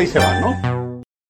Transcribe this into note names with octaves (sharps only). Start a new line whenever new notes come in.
F#2 G5 A6
B2